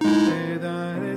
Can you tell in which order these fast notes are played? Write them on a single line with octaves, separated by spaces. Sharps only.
D#4 G#3 E4